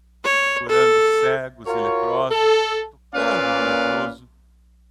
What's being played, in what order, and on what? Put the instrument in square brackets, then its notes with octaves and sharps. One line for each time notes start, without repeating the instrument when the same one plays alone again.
[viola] C#5
A4
[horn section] F4 F#4 A#4 C#5
A4
A#2 A#3 C#4 B4 D5 F5